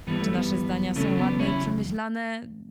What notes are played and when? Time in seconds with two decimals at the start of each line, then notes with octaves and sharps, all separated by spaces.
0.07 G2 E3 G3 B3
0.20 A3
0.33 B3
0.96 E2 C#3 F#3 A3 C#4
1.17 B3 D4
1.39 C#4 E4